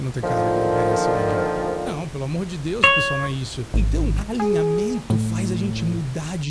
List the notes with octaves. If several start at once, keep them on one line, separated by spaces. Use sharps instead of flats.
A#2 D3 D#3 F3
C#5
G#1
G#4
A2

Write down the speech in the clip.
não tem cara que merece viajar. Não, pelo amor de Deus, pessoal, não é isso. Então, alinhamento faz a gente mudar de